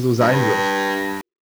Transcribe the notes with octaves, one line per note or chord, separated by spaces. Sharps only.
G2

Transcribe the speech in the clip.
so sein wird.